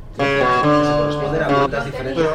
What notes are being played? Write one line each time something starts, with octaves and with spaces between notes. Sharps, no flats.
C#3
B2
D3
C#3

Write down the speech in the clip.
Que, se corresponden Es a cuentas diferentes.